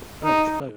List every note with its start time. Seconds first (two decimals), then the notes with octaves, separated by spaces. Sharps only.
0.25 D#4